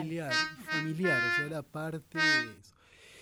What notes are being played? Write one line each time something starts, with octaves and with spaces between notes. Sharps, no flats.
D#4
D#4
F4
D#4